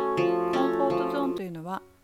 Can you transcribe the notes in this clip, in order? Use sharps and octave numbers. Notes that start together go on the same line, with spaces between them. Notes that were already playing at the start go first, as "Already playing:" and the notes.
Already playing: A3 C#4 F#4
F3
A3 C#4
F3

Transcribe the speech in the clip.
コンフォートゾーンというのは